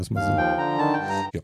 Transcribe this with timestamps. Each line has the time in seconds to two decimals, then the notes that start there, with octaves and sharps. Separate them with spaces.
0.16 D#2 F5
0.38 F3 G5
0.57 D3 A#5
0.79 D#3 A5
0.93 G2 G5
1.09 A#5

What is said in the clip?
es mal so.